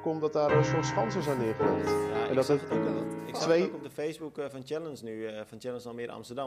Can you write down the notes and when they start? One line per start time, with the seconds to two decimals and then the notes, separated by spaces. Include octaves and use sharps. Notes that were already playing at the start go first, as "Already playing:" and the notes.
Already playing: G#2
0.49 C#2 C3 D#3 C5
1.59 F#2 D#3 G#3 C4 A4
1.87 G#4
2.15 G#4
2.70 G#2 E3 A3 C#4